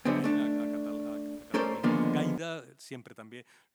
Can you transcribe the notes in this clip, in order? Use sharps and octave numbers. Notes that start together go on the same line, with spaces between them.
F#2 D3 G#3 B3 C4
A3 D4
A3 C#4 A4 A#4 C5 D5
D3 D#3 F3 G#3 A#3 B3